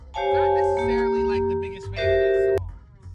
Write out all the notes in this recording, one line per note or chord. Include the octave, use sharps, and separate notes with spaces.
G4 C5 C#5 F5 G#5 A5
A#3 G4
F#4 G4 A#4 C5 E5